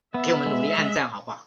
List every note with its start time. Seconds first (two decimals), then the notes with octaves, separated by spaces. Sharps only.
0.14 B3 E5
0.46 G#3
0.78 G#3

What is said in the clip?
给我们努力按赞好不好？